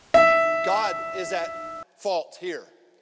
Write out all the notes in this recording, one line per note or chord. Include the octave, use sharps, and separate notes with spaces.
E5